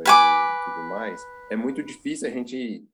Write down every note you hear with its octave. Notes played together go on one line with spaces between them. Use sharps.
B4 G#5 D6